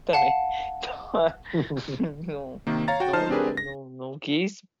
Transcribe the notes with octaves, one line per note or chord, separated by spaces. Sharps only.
F5 F#5 A5
C3 D#3 A#3
C#5 F5 A#5 A6
F#4 G5
F3 D#4 C5 A5 F6
C4 D4 G4 G#4 A#4 B4
A#6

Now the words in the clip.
também. Então, não, não, não, não, não quis.